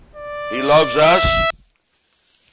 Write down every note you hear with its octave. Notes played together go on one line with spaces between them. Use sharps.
D5
E5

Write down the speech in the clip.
He loves us